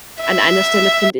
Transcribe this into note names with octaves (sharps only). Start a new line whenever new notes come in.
E5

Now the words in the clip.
an einer Stelle, finde